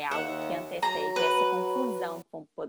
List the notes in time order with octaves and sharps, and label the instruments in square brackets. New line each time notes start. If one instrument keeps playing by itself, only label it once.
[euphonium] D#2 [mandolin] E5 F#5
[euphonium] F#3 [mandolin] A#5
[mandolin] B4